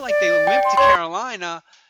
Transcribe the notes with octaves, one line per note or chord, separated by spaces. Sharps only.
D5
G5
C6
C#5 C6